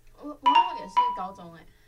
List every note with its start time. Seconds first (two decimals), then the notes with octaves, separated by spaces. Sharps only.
0.46 B5
0.55 A#5
0.97 B5